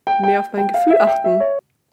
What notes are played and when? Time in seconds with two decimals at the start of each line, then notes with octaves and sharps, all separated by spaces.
0.07 G5
0.23 G5
0.58 G5
0.74 F5
0.90 E5
1.07 G5
1.24 E5
1.40 C#5